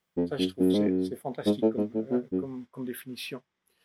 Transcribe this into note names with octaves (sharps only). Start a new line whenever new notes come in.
F2
F#2
F#2
G#2
F#2
G#2
A2
G#2
A2
B2
F#2